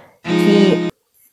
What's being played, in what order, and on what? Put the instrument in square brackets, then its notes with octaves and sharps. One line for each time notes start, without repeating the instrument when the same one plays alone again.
[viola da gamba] F3 G#3 D#4